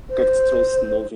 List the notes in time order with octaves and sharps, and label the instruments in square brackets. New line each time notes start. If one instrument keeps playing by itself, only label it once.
[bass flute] C5